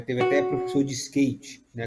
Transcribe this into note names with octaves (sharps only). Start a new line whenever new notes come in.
F#4